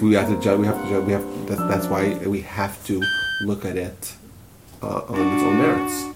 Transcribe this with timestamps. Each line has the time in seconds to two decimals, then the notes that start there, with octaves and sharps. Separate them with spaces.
0.21 A#3 C4
0.70 G2 F4 F#5
1.58 F#2 F3 D4 E6
3.02 G6
5.14 D4 F#4